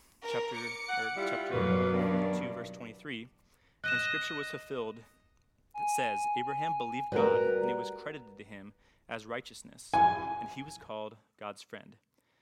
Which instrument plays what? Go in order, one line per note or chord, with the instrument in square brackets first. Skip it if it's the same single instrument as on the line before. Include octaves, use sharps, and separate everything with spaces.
[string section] A#4
D6 C#7
[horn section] F#5
G3 E4 F4
[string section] F#2 B2 F#3 [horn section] A#3 F#4 B4
[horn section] G2 D#3 D5
[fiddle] D#5 [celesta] F#6 D#7 E7
[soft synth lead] G#5
[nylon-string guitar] G3 F#4 A#4 [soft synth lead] B4
[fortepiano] G#5